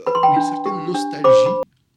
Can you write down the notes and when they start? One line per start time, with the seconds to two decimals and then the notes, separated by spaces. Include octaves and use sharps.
0.07 B4 B5
0.15 C6
0.23 G5 B5
0.36 D4
0.66 G4
0.95 D4
1.24 C5 B5 D6
1.46 B5